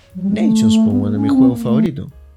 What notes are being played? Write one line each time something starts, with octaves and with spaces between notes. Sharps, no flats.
F#3
G3
G#3
A3
B3
A#3
C#4
C4
A#3
A3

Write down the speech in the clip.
Nations, pues, bueno, mi juego favorito.